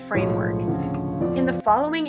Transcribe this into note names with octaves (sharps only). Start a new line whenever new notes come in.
B1 A2 F3 G#3 C#5
D2 C#3 F3
F2 F3 B3 F4 D5